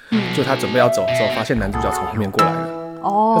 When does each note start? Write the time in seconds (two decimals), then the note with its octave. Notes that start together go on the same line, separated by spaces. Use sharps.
0.12 B1 B2
0.77 E5
1.08 B2
1.31 B2 C4
1.56 G#1
1.73 C2 B3 G#4 A4
1.92 F#4
2.14 G2
2.39 E3 E6